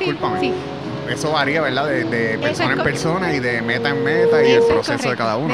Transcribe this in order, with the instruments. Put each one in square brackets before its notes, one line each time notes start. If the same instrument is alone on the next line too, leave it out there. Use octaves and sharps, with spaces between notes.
[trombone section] E2 C#3 F#3 F#4
E2 C#3 G#3 D#4
A#2 G#3 B3 C#4
D#4
C#3 F#3 A#3 E4
C#3 E3 A#3 F#4
E2 B2 G#3 F#4
A#2 F#3 A#3
B2 A#3 A#4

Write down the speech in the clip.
Discúlpame. Sí. Eso varía, ¿verdad? De, persona en persona y de meta en meta y el proceso de cada uno.